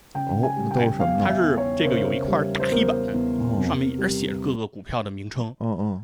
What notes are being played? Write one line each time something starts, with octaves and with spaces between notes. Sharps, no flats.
C#3 G5
G#5
G3
G5
E2 F5
E5
E2
C#5
A#4
C#3 C5
G3
C5
E2 A#4
E2
C3
G3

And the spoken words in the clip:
哦，那都是什么呢？它是这个有一块大黑板，哦，上面也是写着各个股票的名称，嗯嗯。